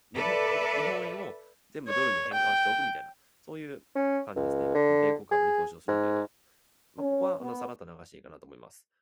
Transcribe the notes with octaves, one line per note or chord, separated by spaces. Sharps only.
A4 B4 D5 E5
C#5
G5
C#4
C#2
D3
G#4
G#2
C#4
B3